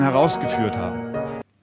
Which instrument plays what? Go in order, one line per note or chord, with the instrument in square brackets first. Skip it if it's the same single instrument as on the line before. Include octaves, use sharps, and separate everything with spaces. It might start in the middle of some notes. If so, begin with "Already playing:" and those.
Already playing: [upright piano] F#3
F#3 D#5
F#5
A#3
D#5
A#3 F#5
A#2
A#3
C#3 D#5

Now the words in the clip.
herausgeführt haben.